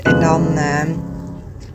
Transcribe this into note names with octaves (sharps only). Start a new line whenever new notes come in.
F2 C#3 F3 G#3 B3 F#6